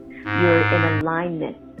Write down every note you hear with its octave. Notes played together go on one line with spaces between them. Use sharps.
G#2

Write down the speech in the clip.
You're in alignment